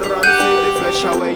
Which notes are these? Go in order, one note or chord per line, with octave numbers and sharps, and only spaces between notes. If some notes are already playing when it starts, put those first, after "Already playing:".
G4 F#5 F#6 G6 D#7
G4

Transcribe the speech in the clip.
run for the flesh away,